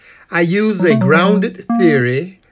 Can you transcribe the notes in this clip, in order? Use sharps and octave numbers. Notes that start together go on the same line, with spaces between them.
F#3
A3
F#3
F#3
F#3
A#3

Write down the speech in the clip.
I used a grounded theory